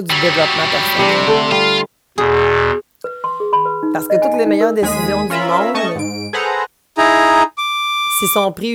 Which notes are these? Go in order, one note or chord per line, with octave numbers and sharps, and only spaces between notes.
F#3 G3
C3 G3 D4
D3 A3 A4
G3 F4
E2 B2 G#4
B4
C6
G#4
B5
B4
D#4
B4
D#5
G#5
A5
D#4
A#4
D#2 G#3 G#4 B6 D#7
C#4 F4 A#4 E5 B5
A3 C#4 D#5 A5 C#6
G#2 D7
G#4 A4 B4 C5 F#5 A#5
D#4 E4 G#4 A#5
D6